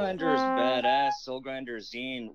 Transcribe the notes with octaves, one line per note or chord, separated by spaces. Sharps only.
C4
G#5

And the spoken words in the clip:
Grinder is badass. Soul Grinder zine.